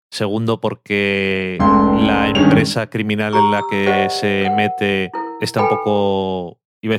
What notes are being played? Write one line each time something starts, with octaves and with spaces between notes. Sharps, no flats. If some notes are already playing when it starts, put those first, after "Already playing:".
F1 C#2 C6
G2 D#3 G#3 C#4 F7
G4 A#5 C#6
E6
G4 A#4 C5 D5 D#5 F#5
A#4 F#5
E4 A#4
A4 B4 G5 G#5 B5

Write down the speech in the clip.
Segundo, porque la empresa criminal en la que se mete está un poco, iba a